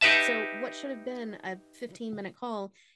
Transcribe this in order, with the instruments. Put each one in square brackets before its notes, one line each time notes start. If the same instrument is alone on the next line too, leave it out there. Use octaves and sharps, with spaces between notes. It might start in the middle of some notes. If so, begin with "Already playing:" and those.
[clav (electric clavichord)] D#4 G4 B4 E5 A5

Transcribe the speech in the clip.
So what should have been a 15 minute call